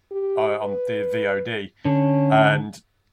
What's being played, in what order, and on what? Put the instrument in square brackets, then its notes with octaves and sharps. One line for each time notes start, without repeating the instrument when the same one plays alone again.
[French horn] G4
B4
[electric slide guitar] D3 [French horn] C#4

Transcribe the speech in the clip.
uh, on the VOD. And